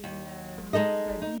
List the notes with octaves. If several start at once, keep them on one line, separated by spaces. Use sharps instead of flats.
D#2
G#3 D#4 A4 D#5
D#4